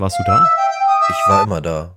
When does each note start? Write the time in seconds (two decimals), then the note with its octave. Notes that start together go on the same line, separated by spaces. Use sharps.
0.11 F5
0.28 E6
0.43 E5
0.56 G5
0.70 G5
0.86 D#6
1.00 E5
1.13 D#6
1.29 A5